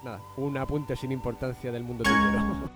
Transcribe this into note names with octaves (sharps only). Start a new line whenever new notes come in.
C#2 G#3 C#4 A#4 F#5 C#6 G#6